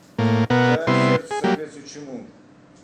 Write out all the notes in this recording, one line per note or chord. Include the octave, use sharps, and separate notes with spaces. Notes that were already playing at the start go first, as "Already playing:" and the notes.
A2 A#3
B2 B3 A#4 F#5
C3 G3 B3 E4 C6
G#4
F#3 G3 A#3 G4